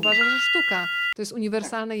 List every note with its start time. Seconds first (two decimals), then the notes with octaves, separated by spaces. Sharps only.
0.03 F7
0.12 B6
0.21 F6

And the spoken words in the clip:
uważa, że sztuka to jest uniwersalny tak.